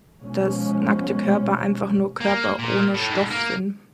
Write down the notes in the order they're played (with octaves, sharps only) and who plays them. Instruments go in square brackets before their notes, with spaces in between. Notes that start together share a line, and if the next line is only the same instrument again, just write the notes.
[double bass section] B2 F3 G#3 C#4
[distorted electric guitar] A#3
A#2
A2
G#2 B2
A#3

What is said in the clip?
dass nackte Körper einfach nur Körper ohne Stoff sind,